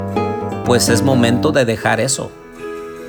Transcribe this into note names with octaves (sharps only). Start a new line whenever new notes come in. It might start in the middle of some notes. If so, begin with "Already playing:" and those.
Already playing: G2
A#3 G#4
G2
G4
G2
G2 D4
G2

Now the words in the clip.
Pues es momento de dejar eso